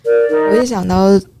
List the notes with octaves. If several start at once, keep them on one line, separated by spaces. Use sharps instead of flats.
A#4 D5
D#4 A#4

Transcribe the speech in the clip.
我一想到，